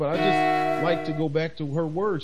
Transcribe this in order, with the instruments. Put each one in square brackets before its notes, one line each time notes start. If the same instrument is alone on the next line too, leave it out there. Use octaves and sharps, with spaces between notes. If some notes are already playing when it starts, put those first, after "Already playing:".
[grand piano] D#3 [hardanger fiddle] F#4 [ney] E5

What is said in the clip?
But I just like to go back to her words.